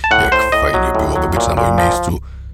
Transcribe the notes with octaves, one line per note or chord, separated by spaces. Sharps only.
A5
A2 F#5
A2 C5
A2 D#5
F#3
A2
F#3
A#2
A#2
F3